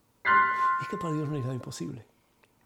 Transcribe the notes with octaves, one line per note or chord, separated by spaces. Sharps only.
C6 F6 F#6 A6 B6 C7